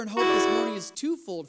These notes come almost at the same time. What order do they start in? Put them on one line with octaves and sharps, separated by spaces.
F#4 E4 G#4 D5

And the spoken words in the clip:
and hope this morning is twofold.